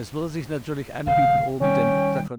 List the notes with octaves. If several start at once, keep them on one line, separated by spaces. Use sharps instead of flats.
D#1 C#3 F5
D#3 G3 C#4 G5